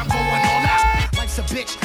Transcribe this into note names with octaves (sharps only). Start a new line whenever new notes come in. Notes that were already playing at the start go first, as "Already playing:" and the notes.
A4 C5 G#5
F5 F#5 A5